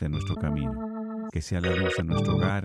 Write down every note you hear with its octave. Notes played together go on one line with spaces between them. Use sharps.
G2 D6
A3
F#4 A#4 B4 C#5 D#5 D#6
A2 D3 G3 D6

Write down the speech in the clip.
en nuestro camino, que sea la luz en nuestro hogar,